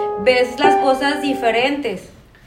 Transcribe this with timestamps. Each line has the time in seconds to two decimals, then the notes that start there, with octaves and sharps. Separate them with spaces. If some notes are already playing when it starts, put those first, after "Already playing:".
Already playing: G#4 G#5
0.64 G4 G5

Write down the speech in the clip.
ves las cosas diferentes.